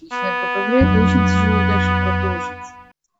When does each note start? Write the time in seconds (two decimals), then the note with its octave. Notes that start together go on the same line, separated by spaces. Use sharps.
0.12 B3
0.81 F2 F#3 D4